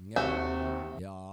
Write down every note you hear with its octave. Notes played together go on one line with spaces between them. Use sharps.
D#2 C3 A3 F#4